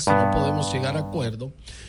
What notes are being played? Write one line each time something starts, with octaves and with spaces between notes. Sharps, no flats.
G2 B3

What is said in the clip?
si no podemos llegar a acuerdo,